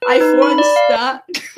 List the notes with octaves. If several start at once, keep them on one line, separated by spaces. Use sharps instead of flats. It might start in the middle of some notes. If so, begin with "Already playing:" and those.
B4
D#4
B5
D5
F5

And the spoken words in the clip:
iPhones, tá?